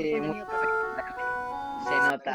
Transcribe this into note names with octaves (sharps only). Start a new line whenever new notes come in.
F#4
A4 F5
F#4
B4 F#5
C#4
F#4 B4 F#5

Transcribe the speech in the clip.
muy contenido posible. se nota.